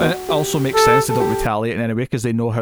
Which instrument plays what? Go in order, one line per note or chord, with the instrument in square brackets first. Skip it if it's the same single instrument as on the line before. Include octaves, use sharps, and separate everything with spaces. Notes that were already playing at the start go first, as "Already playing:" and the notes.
Already playing: [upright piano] F#4
G4
[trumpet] A4
[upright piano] A4
G4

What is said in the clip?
And it also makes sense they don't retaliate in any way because they know how